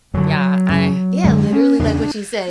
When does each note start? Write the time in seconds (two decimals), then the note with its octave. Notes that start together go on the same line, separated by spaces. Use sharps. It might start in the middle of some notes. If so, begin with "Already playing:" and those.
0.14 F#2 D3 F#3
0.69 F#2 C#3
1.24 F#2 D3 G#3
1.52 C#4
1.79 E2 C#3 D4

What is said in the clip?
yeah, I Yeah, literally like what you said.